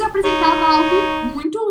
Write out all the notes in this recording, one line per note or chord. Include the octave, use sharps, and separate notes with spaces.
D#4 C#5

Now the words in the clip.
eu apresentava algo muito